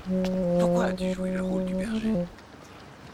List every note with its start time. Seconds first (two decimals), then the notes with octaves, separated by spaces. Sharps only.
0.06 F#3
0.43 F3
0.80 F#3
0.98 F#3
1.16 F#3
1.85 A#3
1.90 A3
2.02 A3
2.15 F3